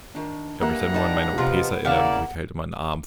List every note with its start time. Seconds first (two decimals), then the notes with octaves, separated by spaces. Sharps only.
0.15 D#3 D4
0.61 G2 A#3 G4 E5 F#5 A#5
0.94 G3 D#4 A5
1.38 C3 F3 B3 D#4 F4 B4
1.85 C#3 A#3 E4 D5 F5 F#5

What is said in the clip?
Ich kann mich dann nur an meine OPs erinnern, wo ich halt immer einen Abend